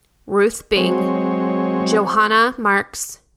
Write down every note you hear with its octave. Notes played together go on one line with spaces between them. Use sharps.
F#3 G#3 C4 C#5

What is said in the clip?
Ruth Bing, Johanna Marks,